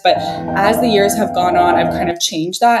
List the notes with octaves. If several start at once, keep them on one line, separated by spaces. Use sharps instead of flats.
F5
E3 G5
E2
G5
E2
F5
E5
E3 F5
E3
E2
E3 E5
F5
G5
E2
F5
E3
F5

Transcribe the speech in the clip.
But as the years have gone on, I've kind of changed that.